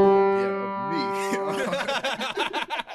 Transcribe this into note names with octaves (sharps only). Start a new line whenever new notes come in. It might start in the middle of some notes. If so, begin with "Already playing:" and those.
Already playing: G3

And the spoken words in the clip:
Yeah. yeah, of me.